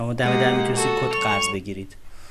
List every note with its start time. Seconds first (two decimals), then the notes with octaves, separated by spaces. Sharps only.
0.23 G#3 A#3 G4 F#5
0.75 F#4 A4
1.13 F#3 C#6 F7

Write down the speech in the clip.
دم در می‌تونستید کت قرض بگیرید.